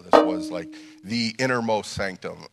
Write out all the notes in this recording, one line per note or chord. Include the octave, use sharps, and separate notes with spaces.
D#4 D5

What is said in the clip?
This was like the innermost sanctum.